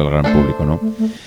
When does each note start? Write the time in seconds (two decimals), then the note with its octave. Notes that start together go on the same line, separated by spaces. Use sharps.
0.24 A3 D4 A4 C5
0.81 A3
0.98 A3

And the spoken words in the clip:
al gran público no